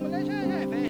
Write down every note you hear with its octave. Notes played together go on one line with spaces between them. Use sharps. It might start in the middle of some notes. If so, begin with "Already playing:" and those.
Already playing: D3 G3 C4
D3
G3 C4
D3